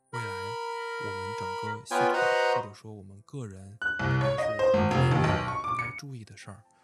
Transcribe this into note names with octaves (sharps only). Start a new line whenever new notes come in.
A#4 B5
B3 F4 B4 C#5 G5 G#5
F#4 B4 C5 D#5 F#5 A#5
F#6
C2
C#5
D#5
C5
G#1
F1
D#2
B1
C#6
D6
C#7